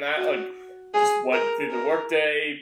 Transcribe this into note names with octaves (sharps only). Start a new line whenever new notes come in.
F#4
G#4
A#4
A#4